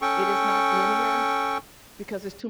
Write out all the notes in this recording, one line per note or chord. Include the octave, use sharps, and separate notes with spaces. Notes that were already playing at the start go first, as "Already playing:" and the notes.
C#4 A4 G5 C#6